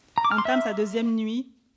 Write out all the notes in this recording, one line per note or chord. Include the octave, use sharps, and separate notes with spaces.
A#5
D6
F6
C6
E5